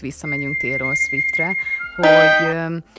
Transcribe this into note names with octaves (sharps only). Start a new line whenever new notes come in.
C7
F6
D#4 G5 B6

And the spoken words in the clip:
visszamegyünk Taylor Swiftre, hogy